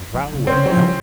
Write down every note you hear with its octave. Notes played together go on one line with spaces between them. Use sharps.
F3
C#3
C4
C#3 C#4
F#3
F3